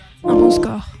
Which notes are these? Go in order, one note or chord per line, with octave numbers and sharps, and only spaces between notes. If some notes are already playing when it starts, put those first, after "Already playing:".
G2 D3 F3 D#4 F4